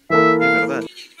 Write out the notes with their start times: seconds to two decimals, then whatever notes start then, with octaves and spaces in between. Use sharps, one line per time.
0.10 E3 A#3 E4 A4 E5
0.41 F5